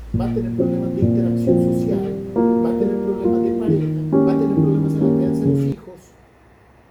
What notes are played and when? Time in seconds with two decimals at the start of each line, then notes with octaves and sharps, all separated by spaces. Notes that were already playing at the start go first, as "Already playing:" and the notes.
0.14 A#2
0.58 F3 C4
1.02 A#2
1.47 F3 C4
1.91 G3
2.36 A#3 F4
2.80 G3
3.24 A#3 F4
3.68 D#3
4.12 A#3 C#4 G4
4.57 D#3
5.01 A#3 C#4 G4
5.45 C#3